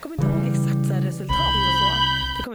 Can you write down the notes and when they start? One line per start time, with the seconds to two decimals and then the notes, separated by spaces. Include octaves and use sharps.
0.18 C#3 E3 G3
1.30 C2 B5 G6